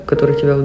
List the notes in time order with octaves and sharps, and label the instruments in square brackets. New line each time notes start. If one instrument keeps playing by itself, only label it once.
[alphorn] A#4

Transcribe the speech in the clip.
который тебя вот